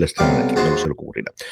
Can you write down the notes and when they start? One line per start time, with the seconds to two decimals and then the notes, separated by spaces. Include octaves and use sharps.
0.18 B1 C3 G3 F5 D6
0.56 D#2 G#3 F#4 C5 A5